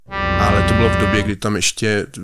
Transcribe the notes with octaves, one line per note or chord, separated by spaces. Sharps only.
B1 F2 G3